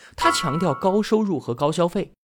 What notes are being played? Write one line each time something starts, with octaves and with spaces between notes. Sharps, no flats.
B5 C#6 E6 F6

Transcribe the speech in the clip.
他强调高收入和高消费。